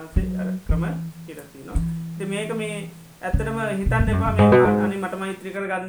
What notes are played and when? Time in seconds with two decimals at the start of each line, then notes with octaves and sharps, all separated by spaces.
0.16 F#3
0.69 E3
1.75 E3
3.33 C#3
3.86 B2
3.99 F#2
4.07 G#2
4.13 F#2
4.26 F#2
4.39 G#2
4.52 B2
4.65 G#2